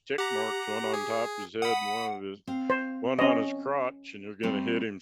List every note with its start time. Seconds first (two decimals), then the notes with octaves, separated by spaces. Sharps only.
0.18 G4 F#5 A#5
0.94 G#4
1.62 F#5 B5 D#6
2.47 C4 F5
2.70 C5
3.19 C#4 D#5
4.43 G3 A3 C4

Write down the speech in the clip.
tick marks, one on top of his head and one of his one on his crotch, and you're going to hit him